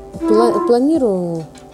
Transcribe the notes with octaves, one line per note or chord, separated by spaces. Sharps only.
E4
F4
F4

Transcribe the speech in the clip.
пла- планируемого?